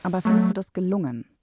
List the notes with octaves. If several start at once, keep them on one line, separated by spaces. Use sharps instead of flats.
F#3 A3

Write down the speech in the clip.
Aber findest du das gelungen?